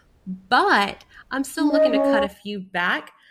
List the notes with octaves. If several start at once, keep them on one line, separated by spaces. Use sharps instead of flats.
D4
D#5
C#4